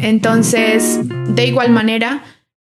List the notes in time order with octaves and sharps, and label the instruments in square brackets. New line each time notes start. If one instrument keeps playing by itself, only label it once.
[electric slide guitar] B2 D#3 F3 G#3
A#3 D#4 F4 F#4 G#4 D#5
C3 F4
B2 A#3 C4 A#4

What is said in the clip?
Entonces, de igual manera,